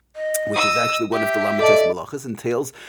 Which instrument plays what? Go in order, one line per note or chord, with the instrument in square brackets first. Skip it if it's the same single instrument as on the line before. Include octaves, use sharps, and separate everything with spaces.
[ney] D#5
[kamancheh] D#6 E6
[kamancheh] G4 [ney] E5
[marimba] A4 D#5 A5 [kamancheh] D5 D6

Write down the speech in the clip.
which is actually one of the Lamites Malachas, entails